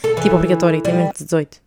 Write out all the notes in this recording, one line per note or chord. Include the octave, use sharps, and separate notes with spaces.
A4
E3
G3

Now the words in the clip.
tipo obrigatória, que tem menos de 18.